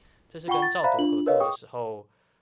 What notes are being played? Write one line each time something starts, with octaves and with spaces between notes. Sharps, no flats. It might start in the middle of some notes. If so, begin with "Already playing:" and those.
F4 F#5 G5 B5 C#6 G7
A6
C5 D5 E5 F5 A#5 B5
D4 F4 F#7
A#4 B4 C#5 D#5 F5
G#4 G5 C#6 D#6